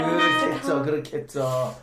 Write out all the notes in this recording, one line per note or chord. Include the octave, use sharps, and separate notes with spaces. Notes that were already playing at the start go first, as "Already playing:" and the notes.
Already playing: D#4
D#5
C#4